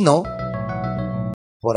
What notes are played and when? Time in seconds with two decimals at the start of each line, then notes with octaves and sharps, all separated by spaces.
0.24 B1 E5
0.39 B1 E5
0.54 A2 C#5
0.68 E3 F#5
0.83 B1 E5
0.98 B1 C#5
1.14 A2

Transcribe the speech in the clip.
no, por